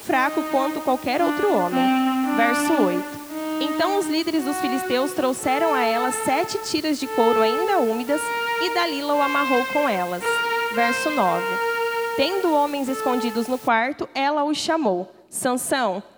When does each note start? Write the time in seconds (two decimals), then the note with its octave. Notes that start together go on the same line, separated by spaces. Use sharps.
0.12 D#4
1.19 D4
1.72 C4
2.26 D4
3.31 D#4
4.39 F#4
5.45 A4
7.04 A4
8.09 A#4
9.16 C5
10.22 A#4
10.76 C5
11.29 A#4
12.88 A4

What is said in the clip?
fraco quanto qualquer outro homem. Verso 8. Então os líderes dos filisteus trouxeram a ela sete tiras de couro ainda úmidas, e Dalila o amarrou com elas. Verso 9. Tendo homens escondidos no quarto, ela o chamou: Sansão,